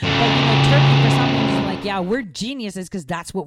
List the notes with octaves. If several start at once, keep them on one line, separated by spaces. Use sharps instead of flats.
C#3 A3